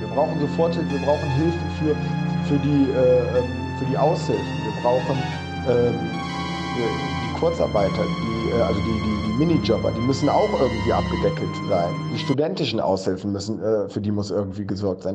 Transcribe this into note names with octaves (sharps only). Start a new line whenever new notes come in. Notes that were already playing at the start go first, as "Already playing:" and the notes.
Already playing: F2 C3 F3 A5
F2
C3
F2
F3 G#5
F2 A5
D3 G#5
F2
F3
F2
D3
F2
F3
F2
C3 A5
F2
D#3
F2
C3 A#5
F2
D#3 A5
G#5
F2
F#5
C#3 G5
E2
E3
E2
C#6
C6
C#3 B5
C#6
E2 C6
E3 C6
E2
D3
D2
F3 C#6
D2
D3
D2
F3
D2
F3 C6
G#2
G#2
F3
F3 B5
C6
G#2
A#5
G#2 C6
F3
D#3
G2
G2 C6
D#3
D#3 B5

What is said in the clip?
Wir brauchen Soforthilfe, wir brauchen Hilfen für, für, die, äh, ähm, für die Aushilfen. Wir brauchen ähm, wir, die Kurzarbeiter, die, äh, also die, die, die Minijobber, die müssen auch irgendwie abgedeckelt sein. Die studentischen Aushilfen müssen, äh, für die muss irgendwie gesorgt sein.